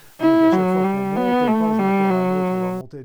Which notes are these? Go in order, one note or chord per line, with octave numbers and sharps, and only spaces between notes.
E4
F#3
G3
B3
A3
G3
F#3